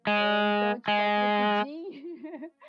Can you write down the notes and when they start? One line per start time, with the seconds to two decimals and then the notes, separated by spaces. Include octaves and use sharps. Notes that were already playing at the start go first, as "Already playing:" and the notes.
0.07 G#3
0.88 G#3